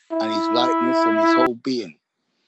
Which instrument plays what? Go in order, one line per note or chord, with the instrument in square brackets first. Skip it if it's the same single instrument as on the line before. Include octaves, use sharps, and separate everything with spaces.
[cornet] E4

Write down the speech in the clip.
and his likeness and his whole being.